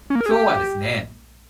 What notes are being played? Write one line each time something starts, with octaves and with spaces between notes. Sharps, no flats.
C#4
A#3
A#4
G#4
G4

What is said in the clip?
今日はですね